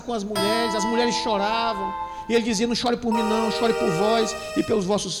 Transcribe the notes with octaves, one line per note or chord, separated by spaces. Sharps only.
E4 A5 B5
C5
G4 A#4 D#5 A#5 E7